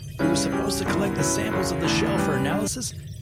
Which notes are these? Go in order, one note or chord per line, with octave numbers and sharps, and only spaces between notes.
C#3 G3 C#4 E4 B4
F#3 C#4 G4
F#2 D3 G3 B3 E4
F#3 C#4 E4 B4
F#2 C#3 F#3
E2 D3 A3 E4
G3 C#4 G4 B4
G3 D4